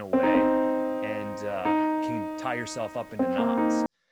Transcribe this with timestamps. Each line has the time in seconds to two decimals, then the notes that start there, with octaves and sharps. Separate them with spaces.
0.13 C4
0.23 D#4
0.34 C4
1.65 D#4
3.19 C4
3.38 A#3
3.58 D#4